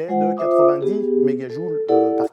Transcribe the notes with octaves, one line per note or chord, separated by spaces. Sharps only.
G#3 F4 C5 F#5
F4 C5 E5 D6 D#6
B3 G4 G#4
A4
E4 G4 A4 D5 F#5